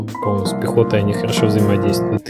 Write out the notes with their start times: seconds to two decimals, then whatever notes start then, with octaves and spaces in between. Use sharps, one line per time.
0.15 B5
0.22 A#3 C6
0.45 C2
0.68 A#2
0.91 F3
1.14 A#3
1.37 C2
1.60 A#2
1.83 F3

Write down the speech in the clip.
по-моему, с пехотой они хорошо взаимодействуют.